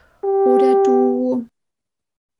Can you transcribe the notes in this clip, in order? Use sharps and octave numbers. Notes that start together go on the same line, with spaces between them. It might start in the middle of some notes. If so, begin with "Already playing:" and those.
G4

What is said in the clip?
oder du